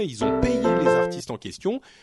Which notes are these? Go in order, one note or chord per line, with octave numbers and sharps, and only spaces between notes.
C2 A4
B4
F3 A4 C5
A4 C5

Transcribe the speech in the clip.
Ils ont payé les artistes en question